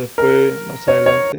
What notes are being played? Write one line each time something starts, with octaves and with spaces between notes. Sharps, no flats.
A#4
C#5
C#5